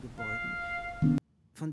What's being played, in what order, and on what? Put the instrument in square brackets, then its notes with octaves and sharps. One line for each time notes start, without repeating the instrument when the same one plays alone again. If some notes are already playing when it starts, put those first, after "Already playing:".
[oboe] F5
[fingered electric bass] D#3 B3 D4